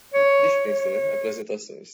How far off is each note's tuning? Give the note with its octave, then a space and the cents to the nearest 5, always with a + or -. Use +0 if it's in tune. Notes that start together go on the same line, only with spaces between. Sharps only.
C#5 +5
C#5 -25